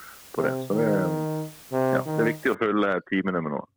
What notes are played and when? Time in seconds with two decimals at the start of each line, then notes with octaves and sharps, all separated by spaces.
0.38 C3
0.71 D#3
1.72 C3
2.06 D#3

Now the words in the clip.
på det. Så det, ja, det er viktig å følge timene med noe.